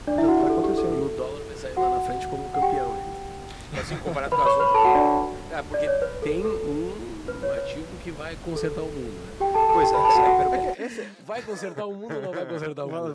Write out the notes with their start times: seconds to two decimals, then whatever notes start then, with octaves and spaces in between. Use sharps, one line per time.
0.07 D4 D5
0.18 E4 E5
0.28 F#4 F#5
0.39 G4
0.50 A4
0.63 G4
0.78 A4
0.92 A4
1.77 F#4 F#5
2.54 F#5
2.62 G4 G5
4.32 B4 B5
4.45 C#5 C#6
4.60 B4 B5
4.74 A4 A5
4.85 F#4 F#5
4.95 D4 D5
5.74 D5
5.87 C#5
6.02 B4
6.22 A4
6.44 A4
7.28 B4
7.43 C#5
7.57 B4
8.56 A4
9.40 G4 G5
9.55 A4 A5
9.69 A4 A5
9.83 G4 G5
9.94 B4 B5
10.05 A4 A5
10.15 F#4 F#5
10.26 F#4 F#5